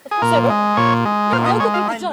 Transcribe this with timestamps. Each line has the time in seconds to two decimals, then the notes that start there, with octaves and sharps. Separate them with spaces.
0.11 G#4
0.22 A#2 A#4
0.50 G#3
0.77 A#2 C#5
1.05 G#3
1.32 A#2 F5
1.46 D#5
1.60 G#3 C#5
1.74 F5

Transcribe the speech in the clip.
Of course, so, local people do. No, I, local people I don't.